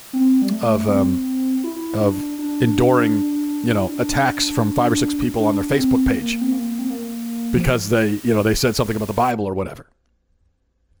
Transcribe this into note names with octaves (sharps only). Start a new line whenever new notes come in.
C4
G3
A3
C4
E4
D4
D4
E4
D4
D4
D4
C4
A#3
C4
A#3
C4
A#3
F3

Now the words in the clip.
of um, of enduring, you know, attacks from five or six people on their Facebook page because they, you know, they said something about the Bible or whatever.